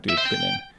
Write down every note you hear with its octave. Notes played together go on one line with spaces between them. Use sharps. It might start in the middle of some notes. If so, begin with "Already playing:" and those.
E5
C5
G5